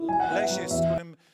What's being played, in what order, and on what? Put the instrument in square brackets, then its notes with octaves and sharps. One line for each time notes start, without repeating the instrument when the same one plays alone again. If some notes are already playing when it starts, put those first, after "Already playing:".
Already playing: [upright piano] E4
[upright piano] F#3 [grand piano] G#5
[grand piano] F#5
[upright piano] B3 [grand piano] E5
[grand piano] F#5
[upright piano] F#3
[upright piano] E2 [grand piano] E5